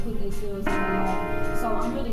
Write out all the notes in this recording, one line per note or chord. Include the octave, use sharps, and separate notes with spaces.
D#4 F4 G#4 A4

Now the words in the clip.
put themselves in their life. So I'm really